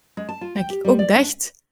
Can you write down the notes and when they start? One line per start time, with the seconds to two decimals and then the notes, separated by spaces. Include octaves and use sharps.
0.17 G#3
0.29 A5
0.41 F4
0.56 G5
0.70 G4
0.85 G3
0.99 D5
1.15 D4